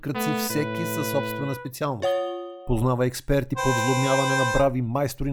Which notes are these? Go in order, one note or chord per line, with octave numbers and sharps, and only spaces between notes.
A3 B3
A2 B4
F4 C#5 F#5 D#6 G7
B4 C5 G5